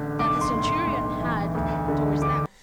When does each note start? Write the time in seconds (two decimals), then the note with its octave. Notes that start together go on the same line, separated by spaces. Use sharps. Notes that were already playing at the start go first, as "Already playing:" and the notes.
Already playing: A1 D3
0.19 B1 D6
0.41 C6
0.53 A2
0.64 C6
0.87 B1
1.21 E3
1.55 D2
1.88 D3
2.22 D3 D6